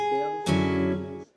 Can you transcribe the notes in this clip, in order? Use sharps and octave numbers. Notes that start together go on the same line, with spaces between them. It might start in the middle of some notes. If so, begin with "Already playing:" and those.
Already playing: G#4
F#2 D3 F#3 C#4 E4